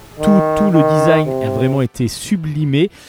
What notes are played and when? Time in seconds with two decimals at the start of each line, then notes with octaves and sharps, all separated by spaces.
0.19 D#3
0.73 D#3
1.26 C3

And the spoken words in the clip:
tout, tout le design a vraiment été sublimé.